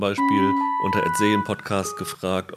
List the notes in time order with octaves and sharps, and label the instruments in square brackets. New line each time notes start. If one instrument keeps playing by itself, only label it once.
[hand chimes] C#4 [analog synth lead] B5
[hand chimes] A5
F#6
G#4 D#6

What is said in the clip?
Beispiel unter Podcast gefragt,